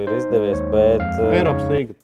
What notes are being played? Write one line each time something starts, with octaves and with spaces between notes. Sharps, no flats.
D#4 C5
G#3
D#2 C#5
G#3
F2 F5
D#4
C#3 C#5